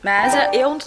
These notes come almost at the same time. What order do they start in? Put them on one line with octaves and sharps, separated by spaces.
B5 G5 A#5 D5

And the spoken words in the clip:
Mas ah, eu